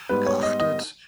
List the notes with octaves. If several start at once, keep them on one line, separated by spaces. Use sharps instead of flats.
G#2 G3 B3 B4
C#5
D#5
D#5